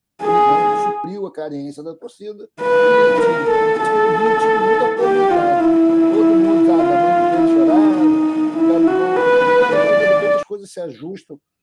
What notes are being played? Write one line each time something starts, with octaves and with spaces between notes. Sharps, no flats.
G#4
B4
A#4
A4
A4
G4
F4
E4
E4
E4
F4
E4
D#4
D#4
E4
F#4
B4
D5